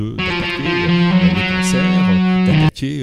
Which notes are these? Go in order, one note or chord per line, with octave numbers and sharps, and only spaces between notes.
F#3
F3
F3
F3
F3
F#3
F#3
D#3